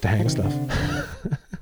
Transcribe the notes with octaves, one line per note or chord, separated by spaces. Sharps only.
F3
C3 D#3
D3
C3
F2
D3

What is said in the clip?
to hang stuff.